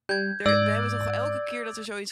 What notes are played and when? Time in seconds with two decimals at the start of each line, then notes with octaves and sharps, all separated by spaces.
0.09 G3 G6 G#6
0.46 G#2 D5 E6 G#6